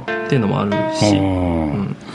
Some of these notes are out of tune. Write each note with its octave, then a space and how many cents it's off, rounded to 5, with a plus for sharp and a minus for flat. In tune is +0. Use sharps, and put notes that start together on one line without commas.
A3 +15 F4 +0
D#4 +30 D#5 +0